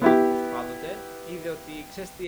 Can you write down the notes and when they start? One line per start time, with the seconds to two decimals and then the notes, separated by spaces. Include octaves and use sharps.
0.02 B3 E4 G4